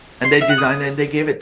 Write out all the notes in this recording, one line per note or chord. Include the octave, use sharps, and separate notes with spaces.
C6
A#5
E5
F#5
D#6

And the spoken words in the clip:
And they designed it and they gave it